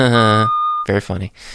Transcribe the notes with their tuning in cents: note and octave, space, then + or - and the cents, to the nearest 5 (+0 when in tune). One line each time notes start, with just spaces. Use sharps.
D#6 -35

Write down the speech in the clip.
Very funny.